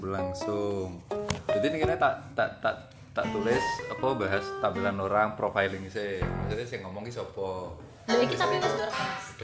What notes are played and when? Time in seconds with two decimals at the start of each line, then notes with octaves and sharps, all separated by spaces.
0.19 C#4
0.41 E4
1.11 G#3
1.49 D#5
1.82 F#4
3.25 A3
3.56 A#5
3.79 B4
3.98 D#4
4.33 G4
4.76 A#3
6.21 F1
8.09 D#4 F#4 G#4 C#5 E5
8.42 G#2 G#3 D#4
8.62 A2 C#3 A#3 D#4 E5 D6
8.78 G#5 B5
8.90 C4 D#6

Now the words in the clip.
berlangsung. Jadi ini kira tak tak tak tak tulis apa bahas tampilan orang profiling sih. Maksudnya sih ngomong ki sapa. Lah iki tapi wis. Udah.